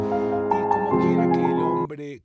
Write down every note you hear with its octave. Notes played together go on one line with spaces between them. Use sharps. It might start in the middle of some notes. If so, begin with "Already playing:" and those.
Already playing: G#2 G#3 C4 E4
F5
F5
A5
A5
C3 F3 G#3 C4 F4 C6
F5
G#5
A5
B5